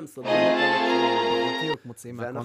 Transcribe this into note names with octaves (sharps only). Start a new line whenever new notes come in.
A3 C4 D#4 F4 G#4 D#5
A4 A5
A#4 A#5